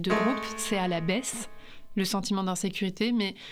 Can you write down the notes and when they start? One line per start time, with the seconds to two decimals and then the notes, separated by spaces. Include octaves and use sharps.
0.10 G#3 A3